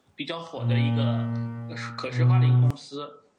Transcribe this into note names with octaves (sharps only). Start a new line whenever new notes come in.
A#2
B2